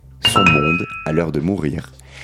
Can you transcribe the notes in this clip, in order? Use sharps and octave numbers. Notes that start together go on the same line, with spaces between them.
F7
E6
D#7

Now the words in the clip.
son monde à l'heure de mourir.